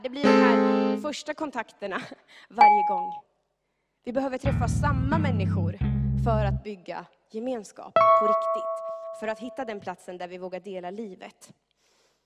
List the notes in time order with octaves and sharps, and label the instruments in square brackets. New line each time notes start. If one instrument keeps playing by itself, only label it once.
[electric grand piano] G#3 C4 A4
[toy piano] G#5
[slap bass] A#1 D#2 G#2 C#3
G2 E3 A3
C2 G#3
[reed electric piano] E5 C#6